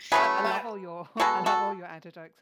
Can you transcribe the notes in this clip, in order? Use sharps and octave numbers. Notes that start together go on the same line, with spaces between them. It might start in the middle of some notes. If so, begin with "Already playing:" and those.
F#3 A3 C#4 G#4 B4
B2 G#3 B3 F#4 A4
F#4 A4